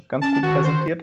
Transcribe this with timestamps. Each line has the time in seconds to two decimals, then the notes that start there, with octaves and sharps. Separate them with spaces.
0.21 C#4 A5
0.43 D#3 F#4
0.64 C5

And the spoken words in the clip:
ganz gut präsentiert,